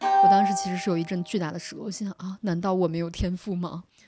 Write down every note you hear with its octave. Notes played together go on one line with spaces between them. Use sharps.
D#4 G4 C5 G5